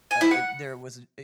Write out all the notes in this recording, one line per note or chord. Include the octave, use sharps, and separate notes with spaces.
G#5
E4
F#5